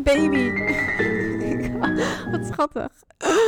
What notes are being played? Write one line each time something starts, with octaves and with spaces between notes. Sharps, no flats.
G2 D#3 G3 A#6
B6
G#2 D#3 G#3 C7
C7
B6
A#6
A2 F#3 A3 A6
B2 G#3
G#2 D#3 F#3 G#6
A#2 G3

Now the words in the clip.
baby. Wat schattig.